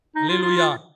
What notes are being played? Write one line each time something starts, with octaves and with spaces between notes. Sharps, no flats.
D#4
F4
F4
F4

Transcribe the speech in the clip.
அல்லேலூயா